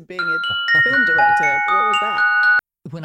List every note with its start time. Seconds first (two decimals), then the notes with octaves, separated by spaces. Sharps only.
0.19 F6
0.44 F#7
0.68 A#6
0.93 F#6
1.18 G#5
1.43 C#7
1.68 D#6
1.94 F7
2.18 F#6
2.43 F#6